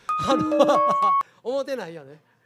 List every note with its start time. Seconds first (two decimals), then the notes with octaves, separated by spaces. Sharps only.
0.09 D#6
0.31 D#4
0.52 D5
0.75 C#6
1.03 C#6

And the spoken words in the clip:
あの 思ってないよね。